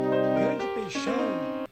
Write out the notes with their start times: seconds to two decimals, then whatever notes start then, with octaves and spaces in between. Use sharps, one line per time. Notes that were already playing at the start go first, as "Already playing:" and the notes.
Already playing: C3 G3 C4 D#4
0.12 C5
0.36 A#4
0.59 G4
0.95 C#4
1.07 C4
1.18 D#4